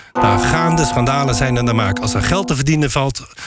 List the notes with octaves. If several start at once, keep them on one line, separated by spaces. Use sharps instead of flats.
B2 F3 G#5 B5